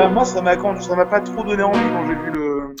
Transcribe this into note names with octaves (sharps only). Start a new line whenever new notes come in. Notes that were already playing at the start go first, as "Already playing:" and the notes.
Already playing: B2 F#3 B3 F4
B2 A#3 D#4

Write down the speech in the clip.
Bah, moi, ça m'a quand- ça m'a pas trop donné envie quand j'ai vu le